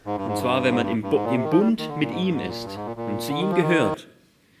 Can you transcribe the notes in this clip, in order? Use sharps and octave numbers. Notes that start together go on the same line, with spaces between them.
G#2
G2
G#2
G2
G#2
G2
G2
G#2
A#2
C3
D#3
F3
G3
D#3
D3
A#2
G#2
G2
G#2
A#2
G2
G#2
A#2
A#2
D3
D#3
F3
D#3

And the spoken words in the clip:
Und zwar, wenn man im Bund mit ihm ist und zu ihm gehört,